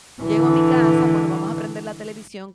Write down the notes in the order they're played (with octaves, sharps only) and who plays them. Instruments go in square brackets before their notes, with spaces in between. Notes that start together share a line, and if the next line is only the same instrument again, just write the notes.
[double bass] D3 E3